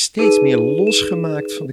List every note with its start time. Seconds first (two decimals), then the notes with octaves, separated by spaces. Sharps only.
0.19 D#4 G#4 B4 D#7
0.87 E7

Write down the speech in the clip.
steeds meer losgemaakt van de